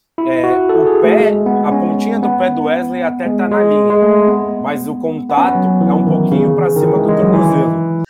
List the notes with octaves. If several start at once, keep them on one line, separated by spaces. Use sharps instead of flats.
E4
F#4
A4
G#4
A3
G#3
B3
C#4
B3
G#3
G#3
G#3
A3
B3
B3
C#4
B3
F#3
E3
D#3
C#3
D#3
E3
G#3
G#3
F#3
E3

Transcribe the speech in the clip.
É, o pé, a pontinha do pé do Wesley até tá na linha mas o contato é um pouquinho para cima do tornozelo.